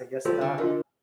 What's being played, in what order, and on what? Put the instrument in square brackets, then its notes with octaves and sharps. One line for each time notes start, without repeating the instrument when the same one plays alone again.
[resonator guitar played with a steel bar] G3 [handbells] F4 A4 C5
[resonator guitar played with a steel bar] D3
[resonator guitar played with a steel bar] D3 [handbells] F4 A#4 D#5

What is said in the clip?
Ella está